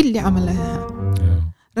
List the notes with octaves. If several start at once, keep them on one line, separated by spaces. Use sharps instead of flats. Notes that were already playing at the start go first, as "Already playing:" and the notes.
F#1 C2
A#3
G2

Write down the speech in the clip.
اللي عملها. آه.